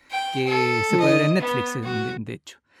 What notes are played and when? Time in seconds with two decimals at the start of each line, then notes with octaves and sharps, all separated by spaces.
0.11 G5
0.47 A4
0.99 D#5
1.39 B3
1.84 F#4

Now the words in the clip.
que se puede ver en Mm. Netflix, eh, de, de hecho.